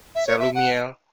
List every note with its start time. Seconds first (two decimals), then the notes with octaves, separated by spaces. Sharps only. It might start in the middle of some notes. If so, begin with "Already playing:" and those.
0.15 E5
0.27 C#5
0.39 E5
0.55 F#5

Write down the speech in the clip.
Selumiel